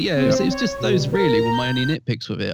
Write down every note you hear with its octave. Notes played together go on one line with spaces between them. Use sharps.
C4
C#5
B2
G3
A#4
A#5
G6